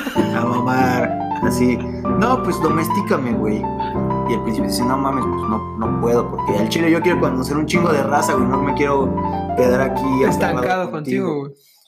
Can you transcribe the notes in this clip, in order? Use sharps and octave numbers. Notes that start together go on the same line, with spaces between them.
A2 E3 G3 A5
D6
C6
B5
A5
G2 D3 F3 G5
E5
F5
G5
A5
E2 B2 G3 B5
C2 B2 G3 D6
D6
C6
A2 F3 D6
C6
B5
C6
D2 C3 G3
A5
A5
C2 C3 E3 G3 C6
B5
B5
D2 D3 G3
B5
C6
D6
F2 C3 F3 C6
C6
D6
C6
C2 C3 F3 D6
C6
B5
A2 E3 G3 A5
A5
D2 C3 F3 B5
A2 E3 G3 D6
A5
B5
D6
C2 B2 G3 C6
B5
A5
F2 D3 G3
B5
A5
G5
F5
B4
C2 B2 G3 C5
E5
G5
A5
C6
B5
F2 D3 G3 A5
G5